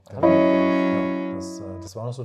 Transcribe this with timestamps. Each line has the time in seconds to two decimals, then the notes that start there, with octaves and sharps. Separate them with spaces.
0.23 F#3 C#4 E4 C#5 D#5